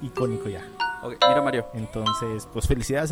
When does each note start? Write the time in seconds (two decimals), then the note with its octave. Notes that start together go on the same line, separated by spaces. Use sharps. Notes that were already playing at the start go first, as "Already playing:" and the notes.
0.17 G4
0.80 A#5 F#6
1.22 C5 D5 F5 B5 E6
2.06 C6 E6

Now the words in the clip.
icónico ya. Ok, mira, Mario, Entonces, pues felicidades